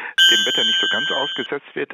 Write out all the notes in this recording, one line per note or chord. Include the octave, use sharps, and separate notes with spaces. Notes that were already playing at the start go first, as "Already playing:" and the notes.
G6 F#7 G7